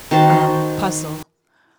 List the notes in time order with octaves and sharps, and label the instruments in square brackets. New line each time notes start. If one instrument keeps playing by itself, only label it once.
[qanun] D#3 F#4 C5 A5